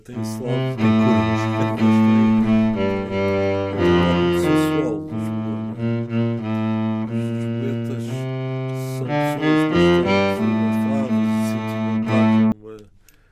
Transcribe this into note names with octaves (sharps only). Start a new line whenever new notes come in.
A2
C3
A2 A3
A2 A3
A2 A3
G2 G3
G2 G3
F2 F3
D#3
A2
A#2
A#2
A2
A#2
C3
D3
D#3
F2 F3
G2 G3
A2 A3
A2 A3
A2 A3